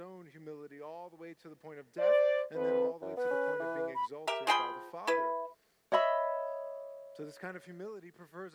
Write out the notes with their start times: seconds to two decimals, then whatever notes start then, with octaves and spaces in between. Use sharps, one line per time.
1.98 C5 D5
2.55 F2 C4 B4
3.01 F#2
3.17 B3 B4
3.31 C#4
3.60 E3
3.95 B5
4.27 G4 A#4 E5
4.47 F3 G#4 G5 B5
5.07 E4 B4
5.92 C#5 D#5 E5 B5